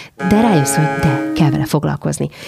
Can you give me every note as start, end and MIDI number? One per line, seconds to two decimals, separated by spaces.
0.20 1.34 45
0.20 1.53 49
0.20 1.34 61
0.20 1.15 80
1.05 1.64 63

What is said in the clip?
de rájössz, hogy de, kell vele foglalkozni.